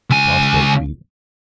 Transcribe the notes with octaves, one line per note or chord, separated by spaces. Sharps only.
C#2 G#5